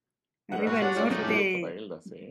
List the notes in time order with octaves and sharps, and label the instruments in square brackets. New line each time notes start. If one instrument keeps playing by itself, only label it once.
[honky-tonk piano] F#5
[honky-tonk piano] G#2 [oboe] F#4
[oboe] D4 [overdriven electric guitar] F#4 [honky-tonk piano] C#5 F#5
[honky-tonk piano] G#3 C#4 F4 [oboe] D5
[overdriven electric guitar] F#3 A3 [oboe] D#4
[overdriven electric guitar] E4 A4 [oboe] G4